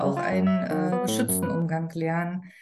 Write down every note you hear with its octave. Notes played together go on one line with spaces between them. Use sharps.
C#3
F4
F#2
E5
D#3
B3
A2
F#2
B4